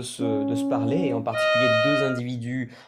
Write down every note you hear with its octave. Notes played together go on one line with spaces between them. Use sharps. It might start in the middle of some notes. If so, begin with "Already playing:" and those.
C#4
D#5 F6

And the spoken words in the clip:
se, de se parler, et en particulier deux individus,